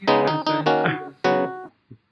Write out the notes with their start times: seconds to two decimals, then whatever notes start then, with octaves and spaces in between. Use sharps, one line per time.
0.08 C#3 G#3 B3 D#4
0.27 D#4
0.47 D#4
0.66 D#3 A#3 C#4 F#4
1.24 C#3 F#3 B3 F#4